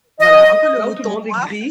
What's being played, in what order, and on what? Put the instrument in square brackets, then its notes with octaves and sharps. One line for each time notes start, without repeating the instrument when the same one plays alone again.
[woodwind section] D#5